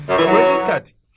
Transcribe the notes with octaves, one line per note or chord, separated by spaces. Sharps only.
F#2
E3
F#3